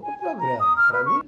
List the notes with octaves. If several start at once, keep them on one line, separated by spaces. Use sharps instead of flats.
G#5
G#5
A#5
D#6
F6
B4
C#6